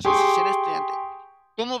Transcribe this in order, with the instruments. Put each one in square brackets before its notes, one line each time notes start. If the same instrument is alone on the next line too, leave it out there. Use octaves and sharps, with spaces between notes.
[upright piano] G4 G#4 [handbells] G5 C6 C#6